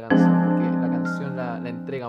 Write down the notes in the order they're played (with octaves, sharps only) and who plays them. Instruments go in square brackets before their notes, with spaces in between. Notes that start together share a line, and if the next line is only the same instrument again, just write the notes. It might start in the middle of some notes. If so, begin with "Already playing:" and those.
[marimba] F3 [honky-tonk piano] G#3 C4 D4
[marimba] F6